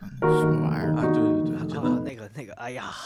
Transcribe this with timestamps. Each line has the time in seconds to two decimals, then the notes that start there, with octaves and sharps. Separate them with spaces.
0.22 D#2 F#4 A#4
0.42 D#2
0.63 F1
0.82 D#2
1.02 D#2 D#4 F#4
1.22 D#3
1.43 F1
1.62 F1
1.83 F1 B3 D#4